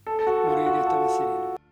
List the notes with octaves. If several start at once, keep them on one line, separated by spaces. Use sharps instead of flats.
A4
A4
F#4
F4
F#4
A4